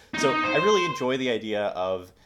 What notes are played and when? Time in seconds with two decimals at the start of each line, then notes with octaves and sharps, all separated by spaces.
0.15 D#4
0.44 C5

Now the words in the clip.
So mm-hmm. I really enjoy the idea of